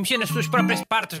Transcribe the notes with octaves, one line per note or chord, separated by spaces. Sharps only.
D6
D#3 C#6
F#3 B3 D#4 D7
B3 C5 F#5 G#5 A#5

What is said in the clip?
mexer nas suas próprias partes